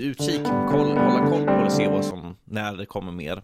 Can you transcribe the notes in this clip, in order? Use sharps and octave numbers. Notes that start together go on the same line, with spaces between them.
D3
G3 B3
D3
G3 B3
D3
G3 C4
D3